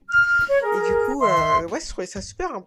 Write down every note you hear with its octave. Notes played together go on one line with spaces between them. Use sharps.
F6
C#5
G#4 A#4
D#3 E5 C6